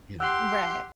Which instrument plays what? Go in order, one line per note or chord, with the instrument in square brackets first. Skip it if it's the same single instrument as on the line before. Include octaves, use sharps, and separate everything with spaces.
[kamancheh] G4 C6 [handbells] F#5 E6 F#6